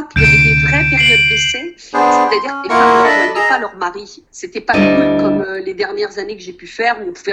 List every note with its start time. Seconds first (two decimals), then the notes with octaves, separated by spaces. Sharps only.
0.16 D2 C3 G6 D7 E7
0.97 C7 D7 F#7
1.94 B3 D4 G#4 C5
2.29 C6
2.44 C#4
2.69 A#3 E4 F4 A#4 F#5 C#6
3.04 D4 A4 D#5 E5 A5 B5
3.35 G#4 D#5 A#5 E6
4.73 D2 G3 D4 E4 D#5